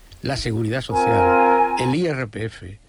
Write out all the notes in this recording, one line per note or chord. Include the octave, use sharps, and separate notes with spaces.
C4 F4 A#4 G#5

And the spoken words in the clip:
la seguridad social, el IRPF,